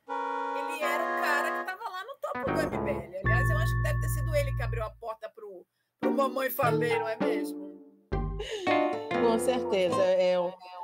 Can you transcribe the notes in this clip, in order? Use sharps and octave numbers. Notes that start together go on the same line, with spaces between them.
C#4 A#4 B4
B3 F4 G#4 C#5 D#5
B3
G1 F#3 D#4 G5
C#2 A2
A1 A#2 C#6 A6
A#3 D4 F#4 G4 A#4
A#2 D#3 D#4 A4
A4 A#4 G5 G#5 A#5
G3 C#4 D4 F4 A4
G1 D#2 G4 C6
D4 F4 F#4 D#5
A4
F2 F3 B3 F4
B3 D#4 C5